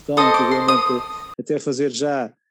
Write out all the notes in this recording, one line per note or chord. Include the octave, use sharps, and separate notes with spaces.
A4 C5 D#5 D#6
D6
C6
D#6